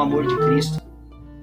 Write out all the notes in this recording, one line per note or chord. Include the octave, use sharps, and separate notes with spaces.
C3 F4
F#4
D#3 A4
D#3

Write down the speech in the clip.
amor de Cristo.